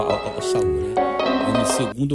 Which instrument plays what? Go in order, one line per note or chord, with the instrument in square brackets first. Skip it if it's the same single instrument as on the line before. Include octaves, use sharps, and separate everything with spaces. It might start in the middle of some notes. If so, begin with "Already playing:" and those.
Already playing: [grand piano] G#4
[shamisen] E5
[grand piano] F#4
[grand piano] C#4 [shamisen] F#5
[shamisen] D#5
[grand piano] C4 [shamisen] E5
[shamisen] E5
D#5
C5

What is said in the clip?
ao, ao Saul, né? O homem segundo